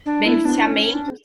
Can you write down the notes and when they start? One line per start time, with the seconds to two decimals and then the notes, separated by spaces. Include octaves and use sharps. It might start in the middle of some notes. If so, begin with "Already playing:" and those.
0.06 D4
0.25 E4
0.45 D4
0.65 C#4
0.94 D4